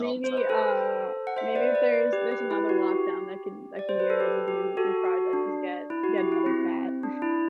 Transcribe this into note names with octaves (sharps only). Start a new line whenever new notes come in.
C5
B4
A4 C5
F#5
C5 E5
B4 D5
B4 D5
G4 B4
G4 B4
E4
F#4
G4
D5
C5
B4
A4
G4
G4
F#4 A4
F#4
D4
E4
F#4
G4
E4
C4
D4
E4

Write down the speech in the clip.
maybe uh maybe if there's there's another lockdown that can that can be your guys' new new project is get get another cat.